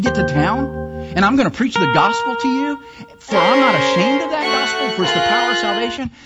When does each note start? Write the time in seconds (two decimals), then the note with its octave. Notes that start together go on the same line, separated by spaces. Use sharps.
0.06 D#2 A#3 G4 C5 G5 G6
1.76 A#4
3.31 C#4 G#4 A#4 C5 C6
4.40 A3 F#4 C#6 F#6
5.01 F4 G#4 A#4 F#6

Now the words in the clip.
get to town, and I'm going to preach the gospel to you, for I'm not ashamed of that gospel, for it's the power of salvation,